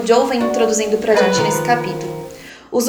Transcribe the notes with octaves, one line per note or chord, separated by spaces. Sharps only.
D4 F#4
B4
D#3 F3 A3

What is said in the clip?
o Joe vem introduzindo para a é. gente nesse capítulo. Os